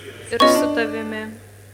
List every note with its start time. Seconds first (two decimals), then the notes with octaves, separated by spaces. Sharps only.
0.40 B3 C#4 F4 D#5 C#6
0.55 D4